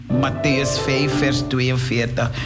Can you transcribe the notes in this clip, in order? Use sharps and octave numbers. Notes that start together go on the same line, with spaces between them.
G1 G2 E3 D5
E5
C5
D5
A4
G4
D2 D3 D4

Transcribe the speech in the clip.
Matthäus 5, vers 42.